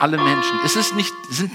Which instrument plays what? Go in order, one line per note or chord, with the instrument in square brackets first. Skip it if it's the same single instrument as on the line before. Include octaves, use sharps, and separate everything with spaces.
[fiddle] F4 [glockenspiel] C#6 D6 A6